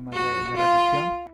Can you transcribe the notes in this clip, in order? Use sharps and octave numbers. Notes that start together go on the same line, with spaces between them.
F#4
F4